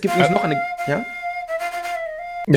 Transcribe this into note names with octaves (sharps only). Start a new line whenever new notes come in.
F5
F5
E5
F5
F5
F5
E5
D#5
F5